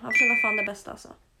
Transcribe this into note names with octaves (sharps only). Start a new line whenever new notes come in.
B6 D7 D#7